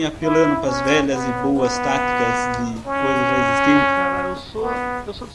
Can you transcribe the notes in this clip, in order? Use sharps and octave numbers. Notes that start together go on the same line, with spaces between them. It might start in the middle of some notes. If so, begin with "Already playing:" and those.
E4
C#4
B3
B3
C#4
B3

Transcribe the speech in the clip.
e apelando para as velhas e boas táticas de coisas já existentes? cara, eu sou, eu sou do